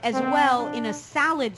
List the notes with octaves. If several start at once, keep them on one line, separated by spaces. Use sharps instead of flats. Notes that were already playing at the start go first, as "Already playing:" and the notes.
D3 G#3 B3 C4
C3 F3 C4 D4